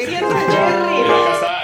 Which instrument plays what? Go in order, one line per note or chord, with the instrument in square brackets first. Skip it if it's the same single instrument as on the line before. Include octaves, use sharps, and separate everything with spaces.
[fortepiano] G#4 [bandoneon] C5
[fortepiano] G4
G#4
[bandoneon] G3
[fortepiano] G4
F4
[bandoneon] F4
[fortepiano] A#4
[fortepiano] G#4 [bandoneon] D5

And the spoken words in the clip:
diciendo a Jerry? Mira, acá está.